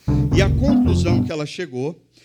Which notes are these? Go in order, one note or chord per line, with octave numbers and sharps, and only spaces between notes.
C2 D3
G1 D2 A#2 C#3
G#3 B3
F1 F2 C3 F3
G2 B2